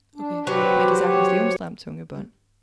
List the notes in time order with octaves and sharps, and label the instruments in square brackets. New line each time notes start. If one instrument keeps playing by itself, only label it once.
[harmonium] D4
[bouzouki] F#3 [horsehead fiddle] F#4 B4 [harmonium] G4 C5
[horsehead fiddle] C#5